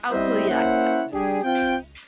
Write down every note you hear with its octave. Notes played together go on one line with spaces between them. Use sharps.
G3 C4 E4 C5 D#5 E5
A#3 C#4 E4 C5 C#5 F#5
G3 D4 G4 G#4
C4 F4 G5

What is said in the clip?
autodidacta.